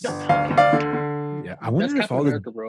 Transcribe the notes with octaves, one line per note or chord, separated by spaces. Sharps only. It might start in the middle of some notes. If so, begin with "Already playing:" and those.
G1
D2 F5
D2
D5 F5
D3
D3